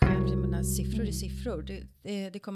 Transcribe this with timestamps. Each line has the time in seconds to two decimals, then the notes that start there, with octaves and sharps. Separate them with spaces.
0.02 C2 F#3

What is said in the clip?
själv. Jag menar, siffror är siffror, det, det, det kommer